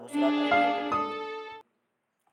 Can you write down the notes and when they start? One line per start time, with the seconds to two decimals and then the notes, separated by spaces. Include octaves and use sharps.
0.13 D4 G#4
0.51 F5
0.92 A4 D#6